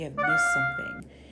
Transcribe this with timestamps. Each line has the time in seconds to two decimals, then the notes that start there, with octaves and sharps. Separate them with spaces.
0.18 D5
0.24 F#5
0.29 F5